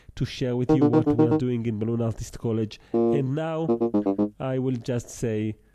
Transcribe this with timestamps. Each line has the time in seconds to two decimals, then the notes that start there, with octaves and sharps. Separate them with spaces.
0.69 D#3
0.81 D3
0.93 D#3
1.06 D3
1.18 D#3
1.31 D#3
2.94 A#2
3.68 A#2
3.80 A#2
3.94 G#2
4.05 G2
4.18 G#2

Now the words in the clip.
to share with you what we are doing in Balloon Artist College. And now I will just say